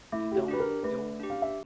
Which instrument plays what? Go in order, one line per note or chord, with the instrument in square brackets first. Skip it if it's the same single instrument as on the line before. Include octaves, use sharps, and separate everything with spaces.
[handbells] A3 [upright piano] E4
[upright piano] G4
F#4
[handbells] D4 G4 [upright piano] B4
[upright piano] A#4
[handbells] A3 [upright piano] B4
[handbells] D4 G4
[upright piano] F5
E5